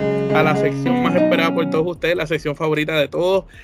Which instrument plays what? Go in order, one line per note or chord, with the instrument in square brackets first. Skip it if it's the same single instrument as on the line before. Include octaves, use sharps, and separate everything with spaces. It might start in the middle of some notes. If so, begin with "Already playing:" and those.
Already playing: [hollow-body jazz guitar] C#3 F#3 G#3
C#3 F#3 G#3
F#3
G#3
B3
B2 F#3 C#4
D#4
C#4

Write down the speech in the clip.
a la sección más esperada por todos ustedes, la sección favorita de todos,